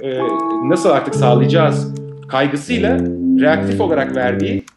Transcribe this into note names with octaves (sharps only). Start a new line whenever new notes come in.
E4 G#5 C#6
C#3 G#3 A4
F2
C4
G2
C2
G2